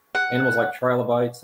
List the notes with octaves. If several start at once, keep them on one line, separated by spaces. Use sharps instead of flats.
F#5